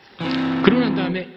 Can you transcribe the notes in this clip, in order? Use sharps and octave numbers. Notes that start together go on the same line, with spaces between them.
E3 C4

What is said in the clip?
그러고 난 다음에